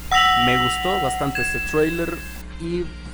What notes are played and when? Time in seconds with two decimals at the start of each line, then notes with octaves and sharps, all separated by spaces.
0.11 F#5 E6 A#6 B6 F7 F#7
1.35 G#6 E7